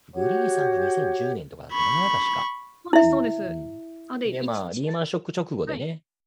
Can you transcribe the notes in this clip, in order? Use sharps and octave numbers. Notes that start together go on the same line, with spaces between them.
F#4 G4 C#5 F#5
B5 C#6
E4 E5